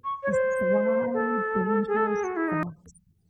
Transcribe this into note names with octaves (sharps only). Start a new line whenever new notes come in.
C#6
C#5
C5
A4
G#4
A4
G#4
F#4
E4
D#4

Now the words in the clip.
a sly, dangerous fox.